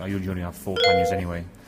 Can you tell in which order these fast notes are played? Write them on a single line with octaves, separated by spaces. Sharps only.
A#4 B4 F5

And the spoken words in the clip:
I usually only have four panniers anyway.